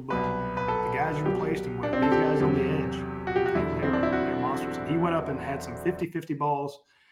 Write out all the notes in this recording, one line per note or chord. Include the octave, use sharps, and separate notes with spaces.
C2 B2 F#3 B4
B4
A4
C2 B2 F#3 G4
D4
C4
A4
G4
E2 C3 F#3
F#4
G4
F#4
E1 E2 D3 F#3 E4
C4
D4
E4
F#4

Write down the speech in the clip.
but the guys you replaced him with, these guys on the edge, they they're they're monsters. And he went up and had some 50-50 balls.